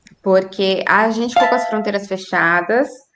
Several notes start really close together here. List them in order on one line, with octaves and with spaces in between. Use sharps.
F5 A5 E5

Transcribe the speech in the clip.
porque a gente ficou com as fronteiras fechadas.